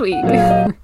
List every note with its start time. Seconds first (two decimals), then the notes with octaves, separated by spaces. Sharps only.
0.12 F#5
0.23 A#2 F#3 A#3 F5
0.38 F5
0.50 D#5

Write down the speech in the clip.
week?